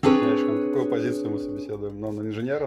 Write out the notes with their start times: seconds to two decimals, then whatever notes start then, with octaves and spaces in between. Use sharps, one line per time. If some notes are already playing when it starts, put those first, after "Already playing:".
0.03 C4 D4 G#4 B4 C#5